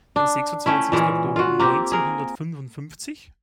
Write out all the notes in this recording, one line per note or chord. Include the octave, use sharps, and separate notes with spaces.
D4
A3 C#4 E4
A#2 E3 G#3 C#4
F4 F#4
A#3 C4 G4
G#4 A#4